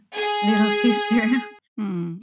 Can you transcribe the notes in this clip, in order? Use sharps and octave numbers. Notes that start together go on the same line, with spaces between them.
G#4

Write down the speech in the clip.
little sister. Mm.